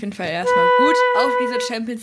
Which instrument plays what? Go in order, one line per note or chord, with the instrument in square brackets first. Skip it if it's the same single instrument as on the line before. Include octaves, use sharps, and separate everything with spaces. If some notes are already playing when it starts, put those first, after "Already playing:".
[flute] B4